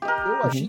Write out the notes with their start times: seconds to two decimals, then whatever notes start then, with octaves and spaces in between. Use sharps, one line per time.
0.02 G4
0.05 D#5
0.08 A#4